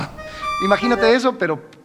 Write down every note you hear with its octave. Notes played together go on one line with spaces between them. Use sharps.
D#5
D6
G4
D5